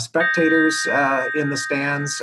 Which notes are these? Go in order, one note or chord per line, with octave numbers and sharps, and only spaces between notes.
D#6 G6 G#6 A#6 C#7